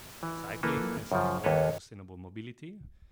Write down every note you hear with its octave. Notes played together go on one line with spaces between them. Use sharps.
E3
E3 A#3 F4 A4 B4
F#2 C#3 F3
D#2 A#3 A4 B4 C#5